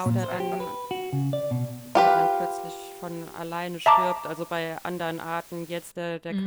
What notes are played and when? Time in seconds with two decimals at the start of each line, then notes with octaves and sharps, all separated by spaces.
0.06 A#2
0.23 C5
0.40 G4
0.60 B4
0.91 F#4
1.13 C#3
1.33 D5
1.51 B2
1.95 F4 G4 B4
3.86 E5 A5 A#5 D6